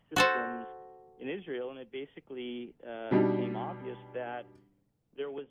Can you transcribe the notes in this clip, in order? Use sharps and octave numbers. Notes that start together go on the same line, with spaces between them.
F#4 A4 C5
B2 G3 D4 D#4